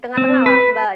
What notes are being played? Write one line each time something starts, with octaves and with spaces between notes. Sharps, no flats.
C4
B4